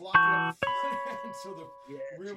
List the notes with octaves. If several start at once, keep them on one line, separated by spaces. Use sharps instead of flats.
E3 F#4 A5 C#6 G6
C#5 B5